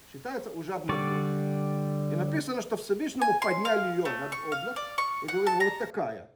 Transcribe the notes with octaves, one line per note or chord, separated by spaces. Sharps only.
D3 G3 D5 C#6
G#5
C6
F5
A3
C#6
F5
D5
C#6
F#5
A5
A#5